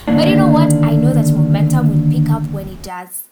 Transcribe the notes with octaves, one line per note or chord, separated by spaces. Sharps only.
D3 D#3 A#3 C#4 D4